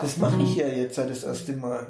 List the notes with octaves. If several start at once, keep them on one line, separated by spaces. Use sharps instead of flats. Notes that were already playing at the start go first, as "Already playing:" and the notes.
B2 D3 D#3 F#3 G#3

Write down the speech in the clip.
Das mache ich ja jetzt seit das erste Mal.